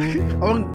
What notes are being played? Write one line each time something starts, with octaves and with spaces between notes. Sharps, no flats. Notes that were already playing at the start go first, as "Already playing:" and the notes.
B1 E2
A#2 F#3 C#4 F#4